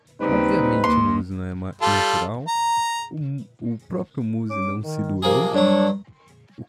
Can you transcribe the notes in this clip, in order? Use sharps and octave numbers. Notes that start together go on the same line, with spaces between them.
D#2 C#3 G3 C4 D#4 B4
D#2 A#3 C6
G3 F4 A4
A#5
C#4 D6
D#3
C3 F3 A#3 G#4
G2 F#3 D4 C#5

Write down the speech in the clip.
obviamente o músico não é natural o, o próprio Muse não se doeu. O